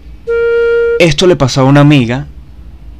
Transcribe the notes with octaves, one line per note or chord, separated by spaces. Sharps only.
A#4